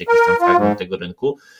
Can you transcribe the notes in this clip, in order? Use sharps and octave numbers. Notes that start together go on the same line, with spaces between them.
A#4
F4
G#2